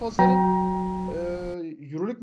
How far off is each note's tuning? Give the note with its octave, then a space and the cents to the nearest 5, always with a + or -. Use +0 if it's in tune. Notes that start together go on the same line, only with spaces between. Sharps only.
F#3 +0 G5 +0 A#5 +25